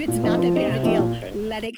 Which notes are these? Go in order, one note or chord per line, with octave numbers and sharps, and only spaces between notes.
A#2
F3 A3 C4 D#4
F3
C4 D#4 G4
C3
F3 A3 D#4 G4
A#2